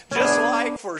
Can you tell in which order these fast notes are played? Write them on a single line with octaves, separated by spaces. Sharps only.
C#4 B3 D4 G#4